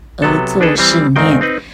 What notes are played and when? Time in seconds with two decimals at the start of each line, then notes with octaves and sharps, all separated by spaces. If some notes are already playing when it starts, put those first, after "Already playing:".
0.22 C3 F#3 B3 A4
0.60 B3 D4 D#4 G#4 A4 B4
0.78 E3 G3 C4
1.16 D2 G#2 D#3 C4 D#4 G5
1.41 C4 D#4 B4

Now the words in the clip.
而作是念：